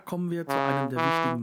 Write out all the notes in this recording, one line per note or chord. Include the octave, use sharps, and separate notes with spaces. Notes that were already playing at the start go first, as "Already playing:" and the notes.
C#3
E3